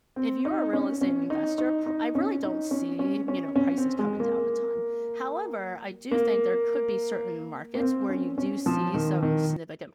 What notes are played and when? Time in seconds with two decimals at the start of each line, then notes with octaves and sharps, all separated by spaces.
0.16 C4
0.45 D#4
0.73 C#4
1.01 C#4
1.30 D#4
1.58 D#4
1.86 D#4
2.15 C#4
2.43 D#4
2.71 C#4
2.99 C#4
3.28 C#4
3.56 C#4
3.78 C4
3.99 G#3
4.20 A#3
6.11 A#3
7.75 A#3
7.81 C4
8.09 C#4
8.38 C#4
8.66 F3
8.94 D#3
9.22 D#3